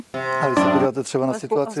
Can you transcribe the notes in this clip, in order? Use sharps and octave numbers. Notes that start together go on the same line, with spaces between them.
C3
F#2 A2 D4